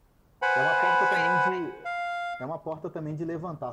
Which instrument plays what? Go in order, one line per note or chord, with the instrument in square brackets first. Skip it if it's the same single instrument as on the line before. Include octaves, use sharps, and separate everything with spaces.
[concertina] B4 C5 F#5 G#5 B5
F5